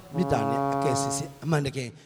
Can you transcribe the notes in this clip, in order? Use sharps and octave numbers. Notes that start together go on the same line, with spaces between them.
C#3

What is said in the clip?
မေတ္တာနဲ့အကယ်စစ်စစ်အမှန်တကယ်